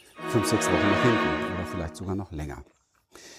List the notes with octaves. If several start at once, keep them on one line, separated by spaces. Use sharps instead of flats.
E3 A#3 D#4 F#4 C#5 D#5